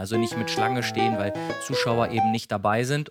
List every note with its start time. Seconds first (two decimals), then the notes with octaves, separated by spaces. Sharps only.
0.14 F4
0.31 E3
0.57 G4
0.78 A2
0.98 G4
1.12 D#4
1.35 E3
1.50 C#5
1.72 B4
1.91 E2
2.17 G5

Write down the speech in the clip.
also nicht mit Schlange stehen, weil Zuschauer eben nicht dabei sind.